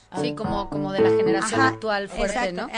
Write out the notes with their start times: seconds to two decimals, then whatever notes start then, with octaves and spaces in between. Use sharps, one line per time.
0.17 D3
0.44 E2
0.72 D3
0.98 A2 A3
1.26 E3
1.53 A2